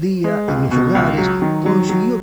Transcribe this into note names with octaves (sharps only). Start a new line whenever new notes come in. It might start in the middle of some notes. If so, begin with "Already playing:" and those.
G#3
C#2
B2
C#2
F#3
D#3
F#3
F#3